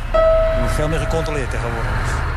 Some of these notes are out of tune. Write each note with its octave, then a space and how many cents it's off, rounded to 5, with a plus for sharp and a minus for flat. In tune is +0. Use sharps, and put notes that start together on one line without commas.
E5 -35